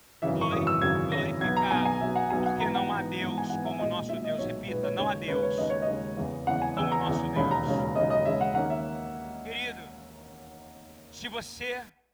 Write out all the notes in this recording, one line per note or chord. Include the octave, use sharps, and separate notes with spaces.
G#1 F#2 C#3 E3 E5
C#6
G#1 F#2 C#3 E3 D#6
E6
G#1 F#2 C#3 E3 G#6
G#1 F#2 C#3 E3 A#6
B1 B2 F#3 B3 G#6
A#5
B1 B2 F#3 B3 G#5
G#5
B1 B2 F#3 B3 E5
F#5
B1 B2 F#3 B3 G#5
F#5
G#2 E3 B3 A#5
F#5
G#2 E3 B3
G#2 E3 B3
G#5
G#2 E3 B3 F#5
E5
B1 A#2 G#3 D#5
B1 A#2 G#3 E5
D#5
B1 A#2 G#3 C#5
B1 A#2 G#3 B4
C#5
D#2 C#3 G#3 C#4 C#5
D#2 C#3 G#3 C#4 B4
C#5
D#2 C#3 G#3 C#4 D#5
C#5
D#5
D#2 C#3 G#3 C#4
E2 C#3 E3
E2 C#3 E3 F#5
G#5
E2 C#3 E3 E6
A#5
E2 C#3 E3
E1 D#2 C#3 G#3 C#4 B5
A#5
E1 D#2 C#3 G#3 C#4
E1 D#2 C#3 G#3 C#4 D#5
D#5
E1 D#2 C#3 G#3 C#4 E5
F#5
D#2 D#3 A#3 C#4 F#5
E5